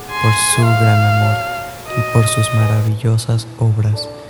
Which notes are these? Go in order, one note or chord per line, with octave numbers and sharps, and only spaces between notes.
G#5 C6
F5
D#5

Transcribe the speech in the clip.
por su gran amor y por sus maravillosas obras